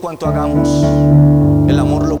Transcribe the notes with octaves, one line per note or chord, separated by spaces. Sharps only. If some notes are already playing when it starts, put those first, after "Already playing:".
D2
D3 B3 E4
D2
D3 B3 E4
G2
G3 E4 G4